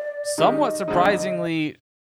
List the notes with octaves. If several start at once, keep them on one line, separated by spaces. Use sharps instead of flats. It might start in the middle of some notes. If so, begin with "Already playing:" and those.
Already playing: D5
D#3 G#3 D#4 G4 D#5
F2 D3 G#3 C4 D#4